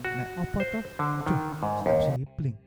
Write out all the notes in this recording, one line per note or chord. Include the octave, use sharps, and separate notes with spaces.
F#4
C5
D3
D#3
G#2
D#2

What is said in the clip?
Nek Apa toh? Step sibling.